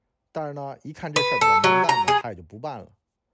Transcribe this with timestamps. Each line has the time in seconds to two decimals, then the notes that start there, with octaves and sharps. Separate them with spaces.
1.16 B4
1.41 A4
1.64 F#3
1.89 A#5
2.08 G#4